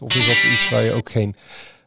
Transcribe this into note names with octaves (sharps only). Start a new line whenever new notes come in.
F#3
D4
G3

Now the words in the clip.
Of is dat iets waar je ook geen